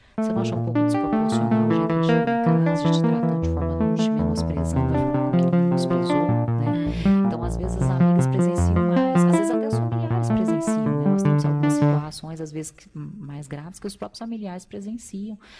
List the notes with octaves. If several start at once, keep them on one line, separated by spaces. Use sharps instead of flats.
A3
A#2
A#2
D4
G4
A3
A#2
A3
E3
E3
A#3
A#3
E3
D4
E3
A#3
E3
E2
E3
A3
A3
E2
E2
E2
C3
D4
C3
F3
F3
C3
F3
D4
A#2
A#2
D4
A#1
G3
A#2
A#1
A#1
C3
F3
C3
F3
F2
F3
C4
F3
E4
A3
A#2
A#2
A#2
A3
E4
A3
D3
G3
D3
D3
D4
D3